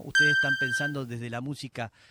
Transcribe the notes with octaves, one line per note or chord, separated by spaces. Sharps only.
G6